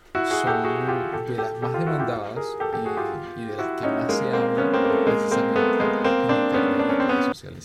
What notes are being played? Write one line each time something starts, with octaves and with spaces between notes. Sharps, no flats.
E4 F#4
F#4 G#4
G4 A4
F#4 G#4
F4 G4
G4 A4
G4 A4
G4 A4
F4 G4
E4 F#4
F4 G4
G#4 A#4
G4 A4
G4 A4
F#4 G#4
F4 G4
E4 F#4
C#4 D#4
G#3 A#3
A#3 C4
B3 C#4
A#3 C4
A#3
A3
G#3 A#3
A#3 C4
A3 B3
G#3 A#3
A#3 C4
C4 D4
B3 C#4
D4
C#4
C4
B3 C#4